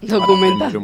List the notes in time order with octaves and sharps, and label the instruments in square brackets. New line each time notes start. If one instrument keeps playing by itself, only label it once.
[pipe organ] B5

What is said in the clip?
un Documentación.